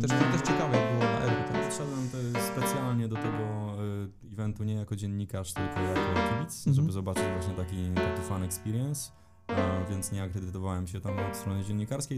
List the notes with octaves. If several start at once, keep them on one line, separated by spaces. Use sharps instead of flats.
D3
C3 D#3
D3 F#3
A3 C4
G3 A#3
D3 F#3
F#3 A3
G3 A#3
G3 A#3
D3
D#3
D3
D3
D3 F#3
D#3 G3
G3 A#3
F#3 A3
F#3 A3
A#3
A3 C4
C4
G3 A#3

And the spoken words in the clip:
też, nie, też ciekawe, jak było na Euro teraz. Podszedłem te, specjalnie do tego y, eventu nie jako dziennikarz, tylko jako kibic, Mhm. żeby zobaczyć właśnie taki, taki fan experience. E, Więc nie akredytowałem się tam od strony dziennikarskiej,